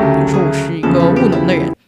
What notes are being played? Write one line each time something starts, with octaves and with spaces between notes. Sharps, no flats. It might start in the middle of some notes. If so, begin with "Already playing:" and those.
Already playing: D2 C#3 F#3 A3 G4
G#4
E2 C#3 F3 A4
B4
G4
E4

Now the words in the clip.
比如说我是一个务农的人。